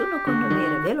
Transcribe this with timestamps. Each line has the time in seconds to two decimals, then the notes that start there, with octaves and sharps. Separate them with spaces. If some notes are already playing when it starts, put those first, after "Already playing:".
Already playing: G4
0.27 D3 F#4
0.50 D#3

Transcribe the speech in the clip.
unokanövére vele